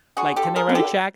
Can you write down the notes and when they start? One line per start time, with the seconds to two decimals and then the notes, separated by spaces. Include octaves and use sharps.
0.17 D3 F#4 G#4
0.36 G4 A4
0.43 F3
0.56 G#4 A#4
0.69 D3
0.75 G4 A4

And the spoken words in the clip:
Like, can they write a check?